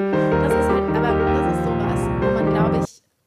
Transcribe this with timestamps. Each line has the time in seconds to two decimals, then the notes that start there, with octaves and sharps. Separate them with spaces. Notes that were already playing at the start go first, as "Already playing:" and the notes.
Already playing: G3
0.13 D#3 C5
0.32 D#2 A#4
0.50 D#2 A#4
0.69 G3 G4
0.88 D#3
0.95 A#4
1.08 D#2 G4
1.20 A#4
1.27 D#2
1.45 F3
1.65 A#2
1.84 C2
2.02 C2
2.22 G3 C5
2.40 D#3
2.47 G4
2.60 F2